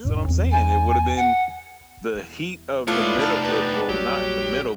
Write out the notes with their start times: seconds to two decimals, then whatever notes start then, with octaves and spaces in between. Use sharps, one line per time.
0.05 E1 G#2
0.28 E2 C4
0.51 G#5
1.16 F#5
2.88 A3 B3 D4 E4 F4 B4 C#5
3.19 A3 D#4 A5 F6
3.44 G4 B4 A5
3.89 A#1 F#3 G3 G4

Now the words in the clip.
June. what I'm saying. It would have been the heat of the middle, the well, not the middle,